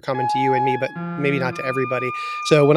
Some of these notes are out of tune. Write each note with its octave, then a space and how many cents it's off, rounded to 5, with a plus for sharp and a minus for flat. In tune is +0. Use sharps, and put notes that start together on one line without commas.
G#5 +20
F3 -25
D6 +45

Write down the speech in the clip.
common to you and me, but maybe not to everybody. So when